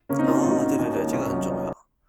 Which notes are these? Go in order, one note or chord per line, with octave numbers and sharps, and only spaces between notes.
C#3 A#3 C#4
C4 D#4
A#3 C#4 F4
F#4
G#2 F4
D#4 F#4
C#4
D#2
A#3
C2 C#4 F4
F#3